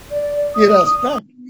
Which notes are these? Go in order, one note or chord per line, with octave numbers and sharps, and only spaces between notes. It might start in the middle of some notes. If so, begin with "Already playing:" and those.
D5
D#6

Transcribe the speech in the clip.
И раз так,